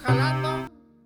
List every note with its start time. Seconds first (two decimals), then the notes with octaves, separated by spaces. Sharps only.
0.08 C3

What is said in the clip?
jalando.